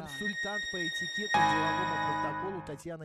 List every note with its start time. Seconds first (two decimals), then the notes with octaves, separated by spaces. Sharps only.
0.11 A#6
1.34 G#1 D#4 G#5 B5 F#6